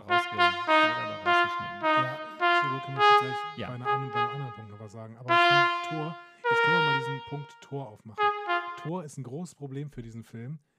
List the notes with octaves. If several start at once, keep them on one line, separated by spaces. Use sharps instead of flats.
F4
F4
D#4
F4
D#4
F4
G#4
G#4
G#4
F4
A#4
G#4
F4